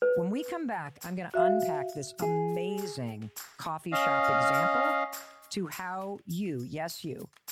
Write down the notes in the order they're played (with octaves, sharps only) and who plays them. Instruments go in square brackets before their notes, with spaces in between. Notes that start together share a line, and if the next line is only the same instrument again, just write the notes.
[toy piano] B4
[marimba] F#4 E5 F5
[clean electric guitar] G#4
[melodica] C#4 D#5 F5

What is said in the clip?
When we come back, I'm going to unpack this amazing coffee shop example to how you, yes, you,